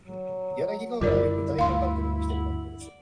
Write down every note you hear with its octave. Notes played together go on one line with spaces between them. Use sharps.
F#3
F#2 D3 G3 E4 F4 A#4 D5
D2 G2 F5 C6